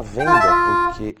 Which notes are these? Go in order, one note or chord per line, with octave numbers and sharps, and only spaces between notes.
G5
F4
A5
E5
F4